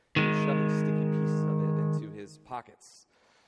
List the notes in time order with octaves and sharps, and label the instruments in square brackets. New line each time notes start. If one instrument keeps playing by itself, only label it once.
[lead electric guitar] D#3 G#3